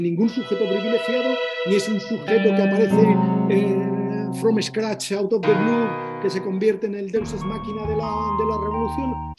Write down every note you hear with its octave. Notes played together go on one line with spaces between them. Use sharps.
B4 E5
G3
C3 F#3 G#3
B2 D#3 A#3
D#1 A#3
C#6
D#2 G#5
A#5 C6 D#6
G5 A#5